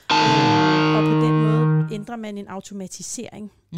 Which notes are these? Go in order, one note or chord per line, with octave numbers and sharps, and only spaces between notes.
D#3 A5